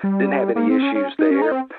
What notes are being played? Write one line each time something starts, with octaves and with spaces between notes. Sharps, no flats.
G3
A#3
C4
C#4
C#4
D#4
C#4
D#4
C4